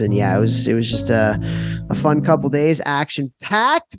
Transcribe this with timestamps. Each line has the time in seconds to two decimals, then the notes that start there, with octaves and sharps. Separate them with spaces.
0.07 A#2 E3 A#3 C4
0.90 G1 C#4
1.32 A1 E3
1.90 C#3 G3 B3